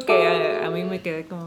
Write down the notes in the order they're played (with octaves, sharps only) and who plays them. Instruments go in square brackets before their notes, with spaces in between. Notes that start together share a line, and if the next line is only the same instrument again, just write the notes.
[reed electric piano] F#4 G#4 A4 E5 D6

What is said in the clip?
que a, mí me quedé como,